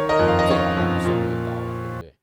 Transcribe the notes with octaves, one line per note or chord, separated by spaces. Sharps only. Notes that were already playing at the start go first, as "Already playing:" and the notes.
Already playing: D#3 C#5
A#4 D#5
F2
F5
D#5
C#4 C#5 F5
F2
A#2